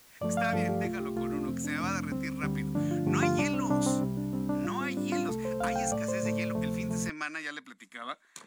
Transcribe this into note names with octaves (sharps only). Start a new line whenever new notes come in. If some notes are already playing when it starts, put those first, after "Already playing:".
G2 F3 A3 D5
F5
G2 F3 A3 A4
G4
C2 C3 A3 F4
G4
C2 C3 A3 F4
D4
F2 C3 F3 A3 C4
D4
F2 C3 F3 A3
D2 D3 G3 C4
D2 D3 G3
G2 D3 F3 A3 D4
F4
G2 D3 F3 A3 G4
F4
C2 C3 G3 D4
C4
C2 C3 G3 D4
C4
C2 C3 G3
D4
C2 C3 G3 C4
D4
A2 G3 F4
C4
A2 G3 D4
F4
C2 C3 A3 A4
C5
C2 C3 A3 F5
G5
A2 A3 D5
C5
A2 A3
D2 C3 F3 A3
C3 F3 A3